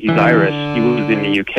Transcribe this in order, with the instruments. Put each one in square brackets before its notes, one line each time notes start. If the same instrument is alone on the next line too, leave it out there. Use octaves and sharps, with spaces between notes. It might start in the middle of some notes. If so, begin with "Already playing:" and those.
[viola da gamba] D3 [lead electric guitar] E3